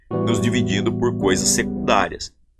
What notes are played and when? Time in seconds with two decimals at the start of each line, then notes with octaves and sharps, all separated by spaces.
0.11 A2 E3 G3 B3 F#4
1.20 C#2 C#3 G3 B3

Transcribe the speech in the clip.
nos dividindo por coisas secundárias.